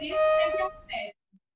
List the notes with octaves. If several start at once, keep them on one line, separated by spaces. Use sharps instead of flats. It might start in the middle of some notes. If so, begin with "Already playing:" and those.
D#5